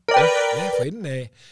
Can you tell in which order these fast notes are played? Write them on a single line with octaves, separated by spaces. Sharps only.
A#4 D5 G5 B4